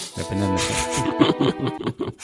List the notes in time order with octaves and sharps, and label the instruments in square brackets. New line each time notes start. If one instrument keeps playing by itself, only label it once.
[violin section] B3 E4 A4 B4
D#4 G4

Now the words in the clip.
depende de dónde sea.